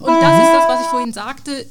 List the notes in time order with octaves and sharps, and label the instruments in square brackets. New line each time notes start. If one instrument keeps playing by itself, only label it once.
[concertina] E4